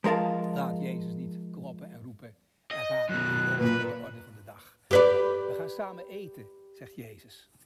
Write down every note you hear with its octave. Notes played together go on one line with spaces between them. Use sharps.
F3 G#3 A#4 F5 A5
D#5
F#2 B2 F#6
A#2 B4
G4 B4 D5